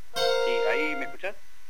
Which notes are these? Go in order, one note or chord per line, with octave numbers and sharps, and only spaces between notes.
A#4 C5 F5 F#5